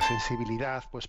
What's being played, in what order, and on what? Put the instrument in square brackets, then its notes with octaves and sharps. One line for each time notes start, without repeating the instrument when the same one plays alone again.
[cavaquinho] A5 C6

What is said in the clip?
sensibilidad pues